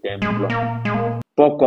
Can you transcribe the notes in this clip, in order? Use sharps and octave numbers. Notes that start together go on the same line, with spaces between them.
G#2
A#2 G#3
A#3
G#3
A#3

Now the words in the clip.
templo. Poco